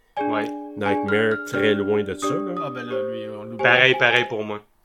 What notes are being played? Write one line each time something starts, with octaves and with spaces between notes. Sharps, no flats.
D4 G#4 D5 G#5
D4 G#4 D5 G#5
F6
F6
D4 G4 D5 F6
D4 G4 D5 D#6
D#6
G4 C5
G4 C5 G#5
G5
G#5
G#5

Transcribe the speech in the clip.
Ouais. Nightmare, très loin de ça, là. Ah ben là, lui, on l'oublie. Pareil, pareil pour moi.